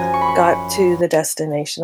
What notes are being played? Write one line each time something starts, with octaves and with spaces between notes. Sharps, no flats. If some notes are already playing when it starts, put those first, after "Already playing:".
Already playing: F#2 F3 G#5 A#5
C#6
B5
C#6